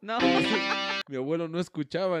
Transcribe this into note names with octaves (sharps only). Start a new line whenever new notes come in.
F3 C4 E4 G4 C5 F5
G3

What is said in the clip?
No. Entonces, mi abuelo no escuchaba.